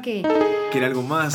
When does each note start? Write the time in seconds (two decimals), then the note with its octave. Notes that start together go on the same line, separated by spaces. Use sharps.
0.24 D#4
0.30 A4
0.35 D#4
0.41 G#4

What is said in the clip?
que... Quiere algo más.